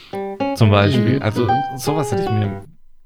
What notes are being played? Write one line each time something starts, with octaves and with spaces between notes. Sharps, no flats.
G3
C#4
A3
D#5
G#3
D#4
B4
G5
G#4
G3
F#4
G2